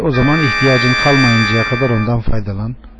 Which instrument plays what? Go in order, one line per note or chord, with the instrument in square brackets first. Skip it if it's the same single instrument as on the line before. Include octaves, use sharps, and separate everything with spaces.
[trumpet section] G#3 C#4 D#5 G5 A5 D6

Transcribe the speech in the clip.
O zaman ihtiyacın kalmayıncaya kadar ondan faydalan